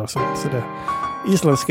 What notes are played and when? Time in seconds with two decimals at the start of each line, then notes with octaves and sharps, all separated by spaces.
0.16 C3 D#3 G3 C#4 G4 C6
0.88 C#6
1.03 C#6
1.52 C#6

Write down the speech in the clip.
og sånn. Så det, islandsk